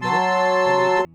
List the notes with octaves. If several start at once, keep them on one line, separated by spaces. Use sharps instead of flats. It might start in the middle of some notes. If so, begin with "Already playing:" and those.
F#3 A5 C6 E6